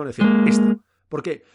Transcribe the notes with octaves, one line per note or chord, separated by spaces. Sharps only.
G#3 A#3